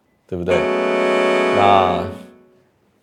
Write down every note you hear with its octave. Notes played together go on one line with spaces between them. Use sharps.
F#3 G#3 A3 B3 C#4